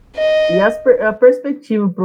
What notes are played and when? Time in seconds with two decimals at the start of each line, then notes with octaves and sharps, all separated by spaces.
0.16 D#5